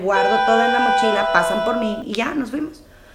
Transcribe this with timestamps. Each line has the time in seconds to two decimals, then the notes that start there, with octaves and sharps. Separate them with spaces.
0.14 B4 G5
1.03 E5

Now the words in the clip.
Guardo todo en la mochila, pasan por mí y ya nos fuimos.